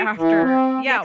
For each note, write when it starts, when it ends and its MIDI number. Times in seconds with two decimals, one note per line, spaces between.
0.17 0.42 52
0.42 0.80 60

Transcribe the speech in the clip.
after. Yeah,